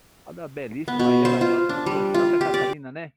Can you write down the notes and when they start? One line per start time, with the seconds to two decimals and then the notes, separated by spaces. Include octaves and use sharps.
0.88 B3
1.00 B2
1.25 C5
1.41 F4
1.69 D4
1.86 G3
2.14 F4
2.41 G4
2.54 D5